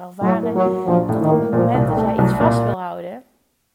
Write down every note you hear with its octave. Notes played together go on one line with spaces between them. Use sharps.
A2 F#3
A#3
F#3
F#3
A#1 F3
A2
D#3
A#3
A#2 F3
C2
D#3
A3
C2 F#3
A#2